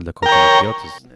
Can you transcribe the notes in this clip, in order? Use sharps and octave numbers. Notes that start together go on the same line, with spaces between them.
A#4 C#5 G5 A#5